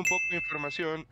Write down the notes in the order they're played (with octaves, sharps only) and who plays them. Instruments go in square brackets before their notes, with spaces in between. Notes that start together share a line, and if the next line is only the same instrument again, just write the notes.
[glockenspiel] C7 E7